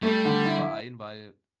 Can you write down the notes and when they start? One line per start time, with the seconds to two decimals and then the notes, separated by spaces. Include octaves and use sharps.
0.02 G3 A3
0.25 D3
0.46 E4